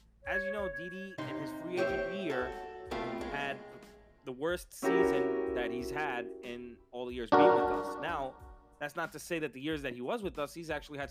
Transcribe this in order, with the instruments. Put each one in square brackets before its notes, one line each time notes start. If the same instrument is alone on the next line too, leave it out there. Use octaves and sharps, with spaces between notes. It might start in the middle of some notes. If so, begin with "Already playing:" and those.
[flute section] C#5
[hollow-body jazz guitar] C3 D#4 C6
G4 C5 C#5 E5
F#4 A4
F2 B2 A3 C4 F4
G#3
[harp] C#4 E4 F#4 G4 A#4
[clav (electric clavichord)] D4 F#4 A#4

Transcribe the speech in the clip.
as you know, Didi in his free agent year had the worst season that he's had in all the years being with us. Now, that's not to say that the years that he was with us, he's actually had